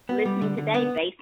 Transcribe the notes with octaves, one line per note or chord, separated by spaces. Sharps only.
B3
G3
D3
D3
B3